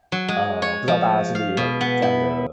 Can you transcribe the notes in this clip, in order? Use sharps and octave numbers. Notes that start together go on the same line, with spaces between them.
F#3
G#3
C#5
F3
F5
B2
B3
E4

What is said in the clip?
呃，不知道大家是不是也有这样的